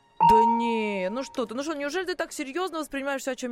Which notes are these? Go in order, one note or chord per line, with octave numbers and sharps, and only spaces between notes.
A5 A#5